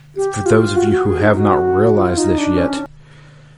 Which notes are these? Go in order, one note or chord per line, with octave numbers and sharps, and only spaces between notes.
G4
F4
F#4
F#4
G#4
D#4
F#4
F4
D#4
D4
C#4